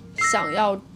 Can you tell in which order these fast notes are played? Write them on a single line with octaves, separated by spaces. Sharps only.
C7 E6 A#6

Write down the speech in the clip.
想要